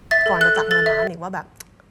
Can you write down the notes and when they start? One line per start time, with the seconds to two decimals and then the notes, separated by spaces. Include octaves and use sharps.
0.11 E5 A6
0.26 A4
0.41 A4 F#6
0.56 A4
0.71 A4 A6
0.86 E5